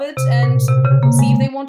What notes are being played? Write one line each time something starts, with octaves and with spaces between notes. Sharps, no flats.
C3
A#2
C3
C#3
A#3
G#3